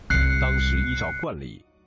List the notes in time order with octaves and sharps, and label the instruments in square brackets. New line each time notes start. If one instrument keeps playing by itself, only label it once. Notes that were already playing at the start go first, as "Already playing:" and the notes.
[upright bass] C2 G3 [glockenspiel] F#6 C7 C#7